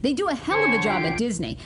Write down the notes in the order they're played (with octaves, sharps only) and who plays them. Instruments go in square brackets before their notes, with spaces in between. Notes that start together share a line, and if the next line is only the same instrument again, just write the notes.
[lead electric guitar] D3 [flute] C5 [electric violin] C#5 G#5 [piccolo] C#7
[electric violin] F4 D7 [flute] G4 [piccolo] C7